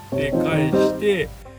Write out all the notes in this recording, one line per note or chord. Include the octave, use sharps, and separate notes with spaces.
C3 C#5
F3 C4 D#4
D#3
G3 C4 D#4